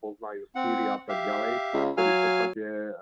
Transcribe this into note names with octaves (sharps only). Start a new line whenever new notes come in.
C4 F#5
G4 E5 F5
C#2
F#3 F5 G#5 F6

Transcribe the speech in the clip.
poznajú Siri a tak ďalej, ktorý v podstate